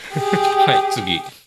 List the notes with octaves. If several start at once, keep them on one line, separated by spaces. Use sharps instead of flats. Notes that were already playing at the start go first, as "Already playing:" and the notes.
G4 G#4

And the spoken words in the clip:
はい、次。